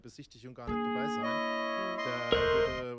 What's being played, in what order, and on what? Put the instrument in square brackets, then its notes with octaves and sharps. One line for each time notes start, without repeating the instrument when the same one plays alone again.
[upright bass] A#3 D4 [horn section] G#4
[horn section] E4 C#5 [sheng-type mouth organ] D#5
[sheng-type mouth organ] D#5 C6
[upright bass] E1 D2 [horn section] A3 C5 [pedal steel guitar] A#4 F#6